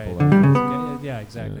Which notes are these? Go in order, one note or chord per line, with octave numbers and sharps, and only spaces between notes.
D3
G3
C#3
B3